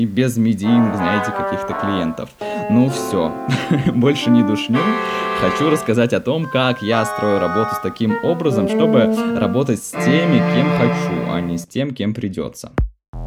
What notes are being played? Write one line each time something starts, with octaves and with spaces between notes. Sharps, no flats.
D3 D#3 F#3 A3 D#4
G#3 B3
G3
G#1 C#2 D3 A3
G#3
A2 F#3 C4 F4
C4
D4
F#3 A3 G4 B4 C5
C5
G#4 D#5 F#5 C#6
A#4
B3
G3
A3
A#3
D3 F3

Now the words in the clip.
и без медийных, знаете, каких-то клиентов. Ну все, больше не душню. Хочу рассказать о том, как я строю работу с таким образом, чтобы работать с теми, кем хочу, а не с тем, кем придется.